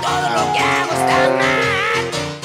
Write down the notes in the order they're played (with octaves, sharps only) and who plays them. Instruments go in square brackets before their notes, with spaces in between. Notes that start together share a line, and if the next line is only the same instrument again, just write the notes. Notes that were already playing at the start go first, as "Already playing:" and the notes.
Already playing: [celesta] A#5
[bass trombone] A#2 [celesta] G#5
[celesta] F#5
G#5
[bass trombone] C#3 [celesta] G#5
[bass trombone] C3 [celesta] F5
[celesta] F#5
F5
C5
C#5
A#4
A#4